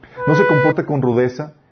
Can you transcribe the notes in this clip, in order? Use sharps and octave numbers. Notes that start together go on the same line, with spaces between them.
B4